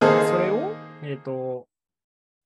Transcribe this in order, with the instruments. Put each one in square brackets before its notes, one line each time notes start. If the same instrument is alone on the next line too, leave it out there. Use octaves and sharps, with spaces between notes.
[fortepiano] D#3 A#3 D#4 G#4 A4 C5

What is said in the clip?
それを、えっ、と、